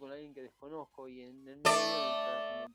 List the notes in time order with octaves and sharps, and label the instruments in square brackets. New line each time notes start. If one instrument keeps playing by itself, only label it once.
[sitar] A3 D5